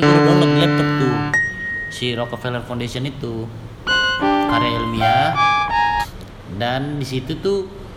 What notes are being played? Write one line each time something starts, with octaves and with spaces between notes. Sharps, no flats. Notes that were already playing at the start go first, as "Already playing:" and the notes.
D3
A#6
C5 F#6
D4 G4
C6
F5 G5
G#5 D6
G#5 A#5